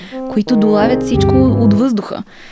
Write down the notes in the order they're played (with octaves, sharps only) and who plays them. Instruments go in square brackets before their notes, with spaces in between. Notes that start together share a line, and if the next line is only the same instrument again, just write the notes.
[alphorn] C4
D#3
[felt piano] C2 C4 G#4
[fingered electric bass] D2 G2 [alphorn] G4
[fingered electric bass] G#2 [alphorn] E3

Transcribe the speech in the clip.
които долавят всичко от въздуха.